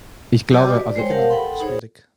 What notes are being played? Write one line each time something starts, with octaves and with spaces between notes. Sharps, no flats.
F#4 G4 D#5 A5 D6
B4 D5
G3 G#3 C5 C#5 G5 C6
G4 A#4 F5 F#5 A5
A4 B4 F#5 G5 B5 C6
D#4 G#4 C5 C#5